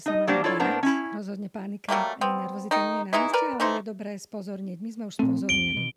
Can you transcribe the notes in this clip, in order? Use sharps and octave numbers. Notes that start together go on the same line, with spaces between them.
D#4 D#5
F#3 G3 A#3 D4 C5 D5
E4 F4 A4 C#5 D5
A2 B3 D4 A#4 C5 A#5
C#4 E4
F#3 G3 A3 A#3
B3 C4
D#3 D#4
E3 G#3 D#4 E4
A#4 B4 D5
E3 A3 D#4 C5
A#2 A3 C4
C2 F2 D7 G7
B2